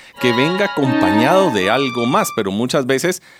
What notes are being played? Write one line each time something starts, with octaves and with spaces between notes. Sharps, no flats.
C#5 G#5 B5 F6 A#6
C#4 D#4 A5
D6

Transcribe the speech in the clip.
que venga acompañado de algo más, pero muchas veces